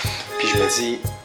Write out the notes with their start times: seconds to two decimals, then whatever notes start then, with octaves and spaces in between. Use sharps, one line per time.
0.25 G#4 D#6 A6